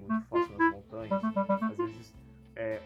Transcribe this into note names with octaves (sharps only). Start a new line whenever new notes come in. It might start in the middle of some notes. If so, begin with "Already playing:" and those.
A3
F4
E4
G3
A3
G3
G3
A3
F4